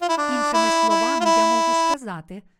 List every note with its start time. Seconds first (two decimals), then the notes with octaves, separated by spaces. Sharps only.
0.01 F4
0.09 E4
0.18 D4
0.53 E4
0.89 E4
1.21 F4
1.25 E4